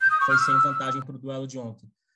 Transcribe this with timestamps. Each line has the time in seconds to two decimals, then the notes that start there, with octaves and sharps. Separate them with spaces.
0.01 G6
0.11 D#6
0.20 C#6
0.30 F6
0.40 E6